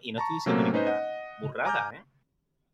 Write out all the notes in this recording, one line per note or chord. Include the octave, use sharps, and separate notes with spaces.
A5 A#5 C#6
C3 F#3 A3 A#3 C4 C#4
C#4 D#4 B4 C5 D#5
D#5 F#5
G#5 A#5 D6 F6 G6